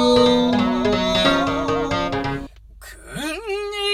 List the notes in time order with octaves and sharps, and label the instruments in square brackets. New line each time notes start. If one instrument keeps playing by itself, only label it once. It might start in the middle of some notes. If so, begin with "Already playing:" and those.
Already playing: [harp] B3
[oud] D#3
F3
G#3
F#3
G#3
F#3
F#3
[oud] F3 [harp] C#4
[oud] D#3
D#3
F3
C#3
C#3